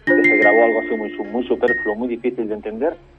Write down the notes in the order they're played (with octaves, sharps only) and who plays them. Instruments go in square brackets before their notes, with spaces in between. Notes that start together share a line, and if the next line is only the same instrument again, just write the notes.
[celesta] D4 F4 C5 A#6
C7
A#6
A#6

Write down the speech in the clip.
que se grabó algo así muy, muy superfluo, muy difícil de entender.